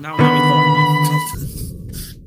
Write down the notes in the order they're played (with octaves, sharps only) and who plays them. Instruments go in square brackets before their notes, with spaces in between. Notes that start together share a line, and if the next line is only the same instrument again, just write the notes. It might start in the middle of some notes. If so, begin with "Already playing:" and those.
[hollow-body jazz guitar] D3 D#3 B3 [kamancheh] B5